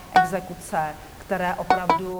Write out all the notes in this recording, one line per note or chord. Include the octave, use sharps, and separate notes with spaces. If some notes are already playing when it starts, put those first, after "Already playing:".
F#4
F#4
E4